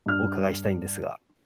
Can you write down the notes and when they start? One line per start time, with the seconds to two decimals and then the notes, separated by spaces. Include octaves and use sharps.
0.06 G2 F6